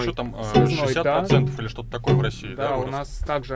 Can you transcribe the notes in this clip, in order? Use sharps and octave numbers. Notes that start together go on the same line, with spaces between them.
C#3 G#3 B3 F#4
D#2 C#3 F#3
C#3 F#3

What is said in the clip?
что там, э, Связной, 60% или что-то такое в России, да, Да, у нас также